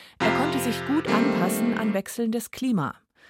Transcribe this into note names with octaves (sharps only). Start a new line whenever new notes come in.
F2 C3 F4 A#5 B6 C7
D#3 G3 A3 A#3 C4